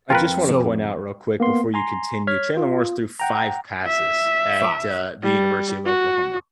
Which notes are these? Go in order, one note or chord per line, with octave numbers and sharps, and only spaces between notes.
F2 F4 A#4 B4 G5
A#3 B3 C6
G#5 A#5 C6
C#5 F6 G#6 B6
F4
F#5 G5 A#5
E5
G3
F#4